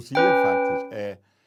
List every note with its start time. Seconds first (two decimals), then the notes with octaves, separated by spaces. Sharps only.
0.15 C#4 B4 G5